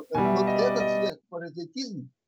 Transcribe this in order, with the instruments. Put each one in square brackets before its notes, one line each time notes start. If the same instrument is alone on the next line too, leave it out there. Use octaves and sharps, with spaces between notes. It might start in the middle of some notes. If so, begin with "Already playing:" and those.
[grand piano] B2 G3 G#5
E5
D#5
D5
D#5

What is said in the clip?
но этот сверхпаразитизм,